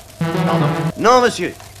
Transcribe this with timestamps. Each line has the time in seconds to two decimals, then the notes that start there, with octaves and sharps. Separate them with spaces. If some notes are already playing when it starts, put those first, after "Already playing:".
0.21 E3
0.34 F#3
0.47 E3
0.60 D3
0.70 E3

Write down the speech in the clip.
Pardon? Non, monsieur.